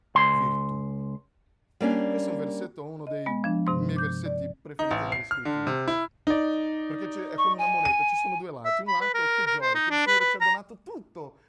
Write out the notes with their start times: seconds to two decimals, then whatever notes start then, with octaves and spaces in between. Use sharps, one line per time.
0.15 C#2 C6
1.80 G3 A#3 C#4 D4
3.07 D#5
3.26 G#3 B3
3.44 F3 D4
3.67 G2 C3 C6
3.96 D6 G6
4.25 D5
4.79 D#4
4.91 A1
5.12 C7
5.31 F6
5.45 D3
5.67 C3
5.88 E4
6.27 D#4 D5
7.38 C#6
7.58 G#5
7.85 D#7
8.65 E5
8.88 B5
9.01 B4
9.14 A#4
9.46 A#4
9.61 C5
9.75 D#4
9.90 D4
10.07 B4
10.20 B4
10.41 A#5